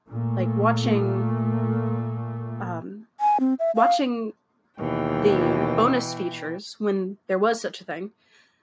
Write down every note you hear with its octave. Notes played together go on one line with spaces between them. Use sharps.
A#2 A3
G#5
C4
E5
F5
D#2 B2 E3 G5